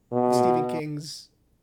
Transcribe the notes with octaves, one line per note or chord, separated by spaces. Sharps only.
B2